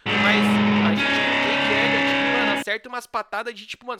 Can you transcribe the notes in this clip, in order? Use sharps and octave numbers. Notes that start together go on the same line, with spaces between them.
G#2 F#3
C#4 D#4